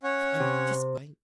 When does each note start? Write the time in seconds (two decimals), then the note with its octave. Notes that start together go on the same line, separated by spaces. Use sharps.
0.03 C#4 C#5 F#5
0.40 C3